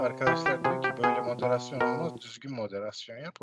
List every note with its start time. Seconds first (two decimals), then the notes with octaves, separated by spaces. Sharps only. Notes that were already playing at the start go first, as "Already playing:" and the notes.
Already playing: C3
0.27 E3 G4
0.46 G4
0.64 C3 G#4
0.84 G4
1.04 B2 G#4
1.42 B2
1.81 B2 A#4